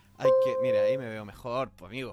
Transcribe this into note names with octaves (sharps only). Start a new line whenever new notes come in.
C5